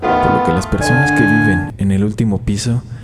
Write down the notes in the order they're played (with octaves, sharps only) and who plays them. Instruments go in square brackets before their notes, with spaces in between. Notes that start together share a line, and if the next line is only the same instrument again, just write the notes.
[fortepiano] D#3 A3 F4 [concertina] B3
[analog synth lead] D3 [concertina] G#5